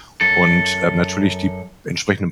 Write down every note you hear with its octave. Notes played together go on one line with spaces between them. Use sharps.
F#2 A4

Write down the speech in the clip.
und ähm, natürlich die entsprechenden